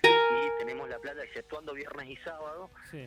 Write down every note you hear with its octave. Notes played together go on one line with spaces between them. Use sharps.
A#4 G#5 A#5